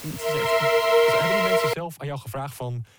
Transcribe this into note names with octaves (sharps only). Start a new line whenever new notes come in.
A#4 E5 C6